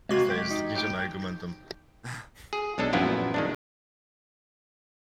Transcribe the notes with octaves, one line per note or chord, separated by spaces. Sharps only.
C3 G#3 A#3 F4 F#4 G#6
G4
D#4
A2 G4 G5
G#4
B1 G#3 D4 A4
F#2 A#2 F3 B3 E4 F4
D#3 G#3 D4